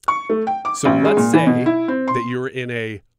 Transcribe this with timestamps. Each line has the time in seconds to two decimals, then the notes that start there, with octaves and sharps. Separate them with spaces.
0.08 C#6
0.30 A3
0.47 G5
0.65 D6
0.85 A1
1.05 G#3
1.17 A#2
1.33 E3
1.47 B2
1.66 E4
1.88 C4
2.08 C6